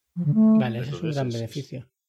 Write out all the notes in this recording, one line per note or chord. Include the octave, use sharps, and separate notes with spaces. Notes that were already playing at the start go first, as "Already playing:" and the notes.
F3
D3
A3